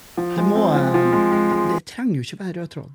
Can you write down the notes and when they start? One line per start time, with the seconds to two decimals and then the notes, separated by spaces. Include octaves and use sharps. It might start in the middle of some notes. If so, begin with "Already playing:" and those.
0.17 F3
0.38 G#3
0.56 C4
0.75 F3
0.94 F3
1.13 G#3
1.32 G#3
1.51 G#3